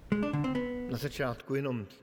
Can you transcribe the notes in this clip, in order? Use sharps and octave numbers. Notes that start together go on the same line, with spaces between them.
G#3
D4
D3
C4
B3